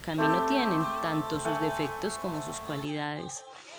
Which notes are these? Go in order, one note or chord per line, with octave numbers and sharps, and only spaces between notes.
A3 C4 G4 A4
A3 F#5 G#5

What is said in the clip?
camino tienen, tanto sus defectos como sus cualidades.